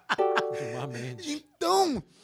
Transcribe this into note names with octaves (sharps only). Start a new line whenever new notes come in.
F#4 G4 A4 D5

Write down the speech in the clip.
Gilmar Mendes. Então,